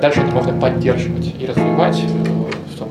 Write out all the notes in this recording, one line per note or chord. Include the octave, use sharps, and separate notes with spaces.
E2 A#2 C#3 F3 A#3 C#4
E3 A3 D#4 F4 G#4